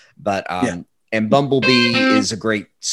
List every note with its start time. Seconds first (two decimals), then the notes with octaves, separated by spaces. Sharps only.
1.63 C5
1.94 C4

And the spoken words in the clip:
but um Yeah. and Bumblebee is a great